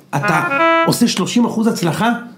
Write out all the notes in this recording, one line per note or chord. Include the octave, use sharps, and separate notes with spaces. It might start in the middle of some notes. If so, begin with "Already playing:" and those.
G#3
F3
F4
C#4
E4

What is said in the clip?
אתה עושה 30 אחוז הצלחה?